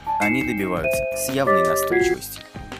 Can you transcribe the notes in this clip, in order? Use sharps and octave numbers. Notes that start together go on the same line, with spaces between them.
A5
D#4 C7 C#7 E7
C5 E5 D#7
G4 C#5 D#5 D6 A6 B6
F4 F#4 F#5 G#6 B6 C7